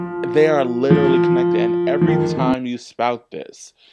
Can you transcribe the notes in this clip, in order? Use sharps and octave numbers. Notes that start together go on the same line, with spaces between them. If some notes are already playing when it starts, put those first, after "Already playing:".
Already playing: F3
F3
F3
D#3
C3